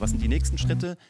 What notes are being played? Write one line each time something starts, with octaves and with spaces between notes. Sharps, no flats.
E1 A3
C2
B2 F#3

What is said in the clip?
Was sind die nächsten Schritte?